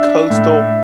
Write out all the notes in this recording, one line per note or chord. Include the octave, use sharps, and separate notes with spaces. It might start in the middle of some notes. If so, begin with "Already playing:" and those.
Already playing: D4 E5
A2